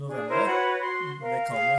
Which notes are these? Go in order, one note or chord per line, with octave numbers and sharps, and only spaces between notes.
D4 G#4
E4 A#4 C5 C#5
F#4 B4 C#5 F#5
F#4 C6
A#4 F5
G#4 F5